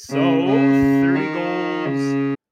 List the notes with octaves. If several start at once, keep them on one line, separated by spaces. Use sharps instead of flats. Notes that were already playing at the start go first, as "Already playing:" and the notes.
C#3
C#3
D#3
C#3